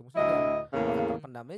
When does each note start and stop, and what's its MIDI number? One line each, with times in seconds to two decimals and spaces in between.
0.16 0.60 38
0.16 0.60 50
0.16 0.60 64
0.16 0.60 75
0.73 1.14 40
0.73 1.14 45
0.73 1.14 49
0.73 1.14 58